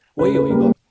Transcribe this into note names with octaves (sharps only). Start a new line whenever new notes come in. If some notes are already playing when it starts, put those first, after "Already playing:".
C#3 B4
B4
G3 A#3 A#4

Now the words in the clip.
我也有一个，